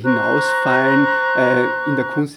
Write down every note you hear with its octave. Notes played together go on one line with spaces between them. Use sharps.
C5 A#5 C#6 F#6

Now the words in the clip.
hinausfallen. Äh, in der Kunst